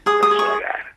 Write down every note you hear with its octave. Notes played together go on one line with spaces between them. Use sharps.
G#4 D#6
D#6
G#4
C#6